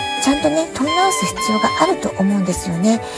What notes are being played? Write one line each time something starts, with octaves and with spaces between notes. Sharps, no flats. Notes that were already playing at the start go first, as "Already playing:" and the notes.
Already playing: G#5
C6
C6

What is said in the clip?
ちゃんとね、問い直す必要があると思うんですよね。